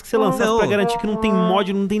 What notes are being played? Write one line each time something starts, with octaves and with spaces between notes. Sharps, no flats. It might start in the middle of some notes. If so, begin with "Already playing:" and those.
C4
A#3
A3